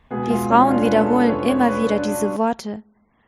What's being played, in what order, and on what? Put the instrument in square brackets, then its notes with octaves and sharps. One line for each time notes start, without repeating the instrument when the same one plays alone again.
[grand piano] C#2 B2 G#3 B3 G#4
F4
C#4
D4
F4
B4
A4
B4
C#5
C#5
B4
D4
D4